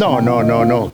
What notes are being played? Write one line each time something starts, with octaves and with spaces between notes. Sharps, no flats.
C3 G5
F3 F5
D2 D#5
C4
F4 F5
C3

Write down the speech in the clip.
No, no, no, no.